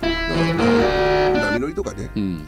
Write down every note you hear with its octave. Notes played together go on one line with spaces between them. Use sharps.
E4
E3
G2 A#3
F#4 D5
D4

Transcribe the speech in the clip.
だからあの波乗りとかね、ん。